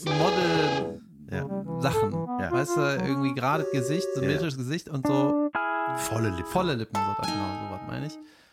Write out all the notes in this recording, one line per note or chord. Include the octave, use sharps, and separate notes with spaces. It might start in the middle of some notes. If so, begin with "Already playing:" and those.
E2 G4 G#4
C#3
G3
E3
A4
E3
B3
F4
F4
F#3
C#4
F#4 G4 C#5
D4
E4 G#4 G#5 F6
A4
D#4 G#5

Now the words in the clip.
ist so Model-Sachen, Ja. Ja. weißt du, irgendwie gerade Gesicht, symmetrisches Gesicht und so Volle Lippen. volle Lippen, so da, genau, so was meine ich.